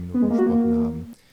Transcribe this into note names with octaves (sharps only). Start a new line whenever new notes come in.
B3
G#3
A#3
F#4
A#3